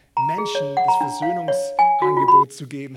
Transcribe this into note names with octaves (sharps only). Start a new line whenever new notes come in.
A#5
G#4
C#5
F#5
A#5
D4
F5
C#5
G#5
F#4
F4
B5